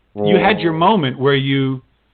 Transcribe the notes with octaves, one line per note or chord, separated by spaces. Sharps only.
G#2